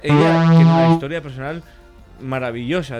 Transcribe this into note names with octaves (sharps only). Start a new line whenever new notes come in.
D3
E3